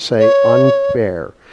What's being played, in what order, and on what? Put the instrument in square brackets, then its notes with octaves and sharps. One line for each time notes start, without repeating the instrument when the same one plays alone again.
[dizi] C#5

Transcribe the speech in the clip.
say, unfair.